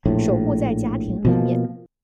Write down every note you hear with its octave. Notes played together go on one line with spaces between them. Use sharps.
A#1 A2
B2 F3 A#3